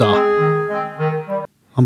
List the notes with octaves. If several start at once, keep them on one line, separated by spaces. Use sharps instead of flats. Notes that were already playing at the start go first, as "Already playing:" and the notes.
Already playing: G#4
G#3 C4
D#3
G#3 C4
D#3
G3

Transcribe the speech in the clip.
da. Han